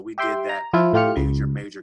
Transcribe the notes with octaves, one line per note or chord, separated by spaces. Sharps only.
G4 E5 G5 C6
A#5
F3 E4 F4
A2 A3 F4 G4 F6 C#7
C#2